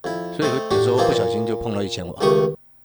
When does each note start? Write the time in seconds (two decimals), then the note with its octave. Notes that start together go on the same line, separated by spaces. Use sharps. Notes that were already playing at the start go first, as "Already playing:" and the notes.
0.04 F2 E4
0.42 A3 C4 A4 D#5
0.71 A2 D4 F#4 G4
0.98 E3 F3 A#3 C4 D#4 F4
1.13 A#2
2.21 C#2 D#3 A3 G4 C#6 D#6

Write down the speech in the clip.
所以会有时候不小心就碰到一千瓦。